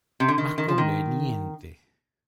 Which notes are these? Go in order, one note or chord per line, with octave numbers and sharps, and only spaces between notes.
C3
D3
D#3
D#3
F3
D#3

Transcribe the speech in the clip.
más conveniente